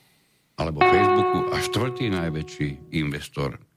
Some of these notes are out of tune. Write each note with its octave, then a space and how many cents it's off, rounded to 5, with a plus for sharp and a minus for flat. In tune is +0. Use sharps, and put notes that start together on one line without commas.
F#4 -20